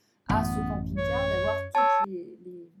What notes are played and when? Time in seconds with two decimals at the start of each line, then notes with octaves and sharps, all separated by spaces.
0.29 A1 F#2 B3 C#4
0.97 C#5
1.75 C#5 A5 E6